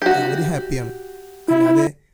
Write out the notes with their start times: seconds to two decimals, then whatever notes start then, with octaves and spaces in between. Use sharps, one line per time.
0.02 F#4 G4
1.48 E4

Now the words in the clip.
അവർ ഹാപ്പിയാണ് അല്ലാതെ